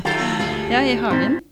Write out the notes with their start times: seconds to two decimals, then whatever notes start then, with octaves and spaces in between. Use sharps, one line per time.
0.05 D#3 F3 E4 F4 A4
0.39 D2 G3 F4 G#4
1.11 A#2 G3 C4 D#4 C5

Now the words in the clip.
ja, i hagen.